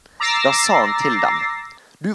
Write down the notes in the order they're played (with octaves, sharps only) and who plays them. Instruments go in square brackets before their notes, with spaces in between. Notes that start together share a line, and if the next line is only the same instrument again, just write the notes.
[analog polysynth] A#5 D6 E6 A6 A#6 C7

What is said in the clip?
Da sa han til dem, du